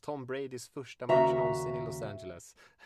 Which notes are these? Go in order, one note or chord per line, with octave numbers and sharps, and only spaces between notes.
D#2 C#3 F#4 E5 A#5